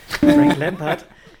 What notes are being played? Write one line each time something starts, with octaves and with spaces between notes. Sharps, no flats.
D4